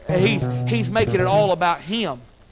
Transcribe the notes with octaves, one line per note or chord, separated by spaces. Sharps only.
D#3
B2
C#3
B2
G#2
A#2
B2
D#3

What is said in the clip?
He's, he's making it all about him.